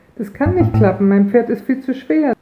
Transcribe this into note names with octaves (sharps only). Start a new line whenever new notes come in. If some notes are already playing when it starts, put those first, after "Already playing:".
G2
A2
A2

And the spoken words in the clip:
das kann nicht klappen, mein Pferd ist viel zu schwer.